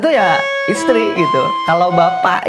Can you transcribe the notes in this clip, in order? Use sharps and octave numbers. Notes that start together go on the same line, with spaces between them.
C#5
E4
C6
F#5